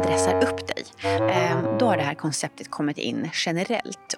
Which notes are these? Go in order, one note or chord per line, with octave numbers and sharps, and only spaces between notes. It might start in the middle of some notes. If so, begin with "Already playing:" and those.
Already playing: F#2
G2
A2
B2
C3
A2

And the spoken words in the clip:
dressar upp dig. Ehm, då har det här konceptet kommit in generellt